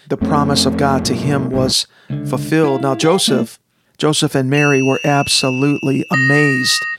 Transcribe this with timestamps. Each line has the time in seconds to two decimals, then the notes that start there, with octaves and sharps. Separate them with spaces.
0.21 F2 A3 C4 C#4
1.04 F#2 A#2
1.53 B1 G#2 B2
2.10 C#2 D3
2.64 E4 F5
3.02 G4 G#4 B4 D5 F5 G5
3.28 A3 A#3 E4 F4 D5
4.55 E7 F7
6.13 D#6 A#6